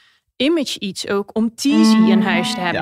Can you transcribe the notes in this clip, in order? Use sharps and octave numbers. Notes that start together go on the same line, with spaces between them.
A3
B3